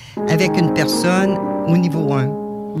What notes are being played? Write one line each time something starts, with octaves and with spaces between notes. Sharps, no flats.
G#3
D#3
C4
A#3
G3
D4
C#4
G#3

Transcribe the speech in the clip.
avec une personne au niveau 1.